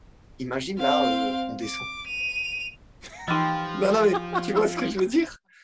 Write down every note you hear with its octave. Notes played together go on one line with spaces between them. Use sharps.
C4 F5
D6
D#7 F7
E3 F3 D#4 G4 B4 C6 F6 A6